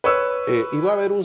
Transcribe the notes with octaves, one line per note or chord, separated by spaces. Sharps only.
B4 C#5 C#6 E6